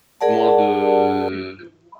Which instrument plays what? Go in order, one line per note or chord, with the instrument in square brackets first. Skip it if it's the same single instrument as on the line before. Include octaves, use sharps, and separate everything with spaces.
[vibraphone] G#4 A#4 D5 F#5 A5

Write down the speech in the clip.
Moins de.